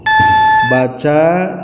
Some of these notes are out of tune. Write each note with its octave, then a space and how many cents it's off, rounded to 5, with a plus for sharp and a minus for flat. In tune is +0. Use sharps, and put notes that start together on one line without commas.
A5 -20